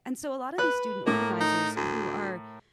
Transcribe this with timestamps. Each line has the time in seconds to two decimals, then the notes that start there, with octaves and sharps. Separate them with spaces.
0.58 B4 F#6
1.06 A2 A#3 A#4
1.41 D#4
1.77 D2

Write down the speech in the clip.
And so a lot of these student organizers who are,